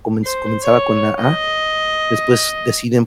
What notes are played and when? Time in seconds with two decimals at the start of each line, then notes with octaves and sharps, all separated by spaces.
0.24 C5
0.63 C#5
1.22 D#5